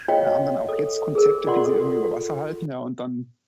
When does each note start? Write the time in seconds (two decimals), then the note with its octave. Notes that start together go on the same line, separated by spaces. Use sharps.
0.08 F#4 C#5 D#5 F5 G5
0.69 A4
1.15 G#4 A#4
1.46 F4 D5 F#5 C6
1.65 A4